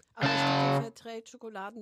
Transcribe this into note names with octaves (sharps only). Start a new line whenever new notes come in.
C#3 A5